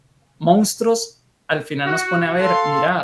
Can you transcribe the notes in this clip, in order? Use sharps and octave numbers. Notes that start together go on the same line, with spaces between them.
F#4
A4 F5 C6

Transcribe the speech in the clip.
monstruos, al final nos pone a ver, mira,